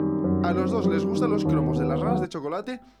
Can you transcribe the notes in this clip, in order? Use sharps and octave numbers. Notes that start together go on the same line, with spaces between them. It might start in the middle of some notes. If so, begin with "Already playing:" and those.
Already playing: F#2 D#3 G3 C4
F#2
C4
G3
D#3
D#2
B3
F#3